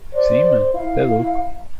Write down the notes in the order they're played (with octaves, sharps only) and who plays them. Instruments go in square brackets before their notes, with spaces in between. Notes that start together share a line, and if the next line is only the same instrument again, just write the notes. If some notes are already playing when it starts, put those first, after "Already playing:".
[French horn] C5 [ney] D5
[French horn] E4 [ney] F5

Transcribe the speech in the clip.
Sim, mano, é louco.